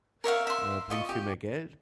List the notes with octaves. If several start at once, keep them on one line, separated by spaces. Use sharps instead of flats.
A#4 C#5 E5 F5
E5 C6
F4 D#5 C#6
G4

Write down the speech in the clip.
äh, äh, bringt viel mehr Geld.